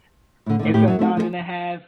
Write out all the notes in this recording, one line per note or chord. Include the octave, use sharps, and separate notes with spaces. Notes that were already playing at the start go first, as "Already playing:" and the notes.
A2 D3
A2 D3
A2 D#3 G4
F#2 F#3
A3 C4 E4 F#4
F3 A#4 G#5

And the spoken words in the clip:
it's at nine and a half.